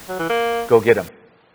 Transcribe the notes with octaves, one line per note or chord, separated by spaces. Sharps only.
F#3
E3
A#3